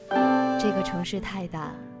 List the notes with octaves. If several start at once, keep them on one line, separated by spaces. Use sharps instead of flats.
G3 A3 C4 D5 G5 A5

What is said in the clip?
这个城市太大，